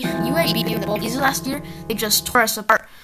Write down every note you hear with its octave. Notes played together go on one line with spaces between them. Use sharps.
D1 E3 F3 G6 A6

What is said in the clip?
UAB in the bowl last year. They just tore us apart